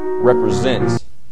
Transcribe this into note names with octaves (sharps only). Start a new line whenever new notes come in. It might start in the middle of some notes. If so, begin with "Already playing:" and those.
Already playing: D#4 F#4
F#3 A#3
C2
A#2 F3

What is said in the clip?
represent